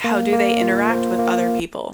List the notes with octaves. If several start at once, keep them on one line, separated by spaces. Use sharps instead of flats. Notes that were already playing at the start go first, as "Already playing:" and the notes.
A#3
A#3
F4
C5
A#3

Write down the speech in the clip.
How do they interact with other people?